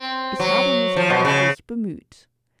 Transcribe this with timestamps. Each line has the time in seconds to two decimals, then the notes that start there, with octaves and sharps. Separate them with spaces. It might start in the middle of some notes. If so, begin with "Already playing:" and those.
Already playing: C4
0.40 F#3
0.96 F3
1.10 B2
1.25 C#3